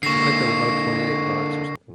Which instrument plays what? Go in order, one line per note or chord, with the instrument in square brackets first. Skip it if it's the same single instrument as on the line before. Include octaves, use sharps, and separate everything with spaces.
[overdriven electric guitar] D3 A#3 [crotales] C#6 A#6 C7